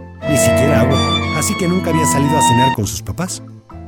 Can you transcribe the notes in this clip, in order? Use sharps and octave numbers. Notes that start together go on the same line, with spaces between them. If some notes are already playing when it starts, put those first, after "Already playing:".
F#2 D3 A#3 E4 E5
D6
C#6
F#2 E3 B3 E4
B5
A#5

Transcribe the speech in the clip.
Ni siquiera agua, así que nunca había salido a cenar con sus papás.